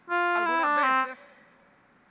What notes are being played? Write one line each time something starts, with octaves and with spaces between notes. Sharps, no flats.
F4
E4
D4
C4